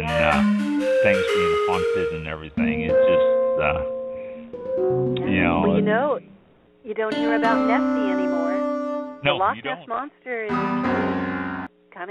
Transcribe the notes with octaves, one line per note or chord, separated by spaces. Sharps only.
D5
G#3
D4
C5
A#4
G#4
A#4
A#3
C5
B4
C5
F#4
C3
B3
D4
A#3
G3
E3
D4
C4 D4
E2 G3 D#6
C#2 F#2 C4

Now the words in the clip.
yeah. uh, things being haunted and everything. It just uh, yeah. you know. Well, you know, you don't hear about Nessie anymore. No, the Loch Ness don't. monster is No. is kind